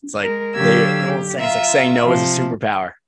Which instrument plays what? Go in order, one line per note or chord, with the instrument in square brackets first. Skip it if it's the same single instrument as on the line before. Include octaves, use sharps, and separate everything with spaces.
[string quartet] G#3 A#4
D3 F#3 G4 F5 E6 G#6
G4
F4 E5 A#5
C3 F3